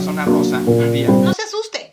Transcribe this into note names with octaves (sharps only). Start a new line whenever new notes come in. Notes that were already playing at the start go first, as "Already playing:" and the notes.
Already playing: F#3 D4
A#3 D4 F#4 A#4
A#2
G3 C4